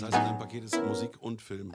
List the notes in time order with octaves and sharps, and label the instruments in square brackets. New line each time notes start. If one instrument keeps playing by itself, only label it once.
[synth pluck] F#3 B3 D#4 [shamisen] G#4 F#5 G#5
[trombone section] B3 C#4 A#4 [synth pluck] E4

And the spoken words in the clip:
Das heißt, in deinem Paket ist Musik und Film.